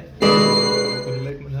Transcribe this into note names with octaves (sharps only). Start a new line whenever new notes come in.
B2 D#3 G#3 B4 D5 C7